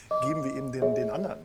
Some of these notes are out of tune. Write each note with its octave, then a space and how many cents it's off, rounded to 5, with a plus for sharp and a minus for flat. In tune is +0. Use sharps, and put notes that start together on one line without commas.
D#5 +0 D6 -20
G#4 +5 C#5 +5 E5 -40